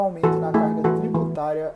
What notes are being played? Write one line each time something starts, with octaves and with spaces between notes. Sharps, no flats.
E3 F#4 A4
A3 E4 G#4
E3 F#4 A4
E3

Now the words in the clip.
aumento na carga tributária